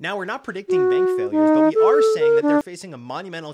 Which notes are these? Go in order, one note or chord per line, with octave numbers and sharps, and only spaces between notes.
F#4
D#4
A4
A#4
D4